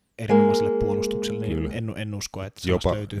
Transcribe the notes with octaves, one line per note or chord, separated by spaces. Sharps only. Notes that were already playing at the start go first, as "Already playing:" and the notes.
G#3 A#3